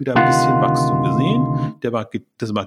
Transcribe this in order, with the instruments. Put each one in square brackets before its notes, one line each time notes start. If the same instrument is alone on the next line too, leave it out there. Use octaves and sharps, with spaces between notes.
[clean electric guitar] D2 C3 D#3 F4 F#5